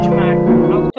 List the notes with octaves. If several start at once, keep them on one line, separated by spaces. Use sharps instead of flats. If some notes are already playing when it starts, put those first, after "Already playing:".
Already playing: D3 F3 G#3
B4
D#2 D#3 A#3 D#4 F#4
F#4